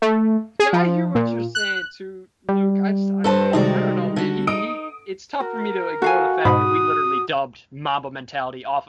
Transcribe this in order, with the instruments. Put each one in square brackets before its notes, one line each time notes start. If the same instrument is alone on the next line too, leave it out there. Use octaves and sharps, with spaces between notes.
[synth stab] A3
G#4
F3
A#2
F#6
[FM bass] G3
[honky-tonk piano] G2 A5 [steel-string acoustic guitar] A4 B4 C5
[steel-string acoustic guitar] C3 F#4 D5 [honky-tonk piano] D#3 G#3 D#4
[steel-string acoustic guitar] D3 F#4
[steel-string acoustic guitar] D#4 [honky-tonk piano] D#6 D7
[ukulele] F#4 [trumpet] A#4
[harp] F#4 [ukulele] A4 F5 G#5
[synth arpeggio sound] G#2 B2 [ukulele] B5 [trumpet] D#6